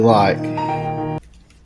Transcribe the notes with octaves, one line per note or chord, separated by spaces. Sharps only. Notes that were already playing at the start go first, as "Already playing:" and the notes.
Already playing: A#2
D#3
D#4
A#5
D#3 G5
D#3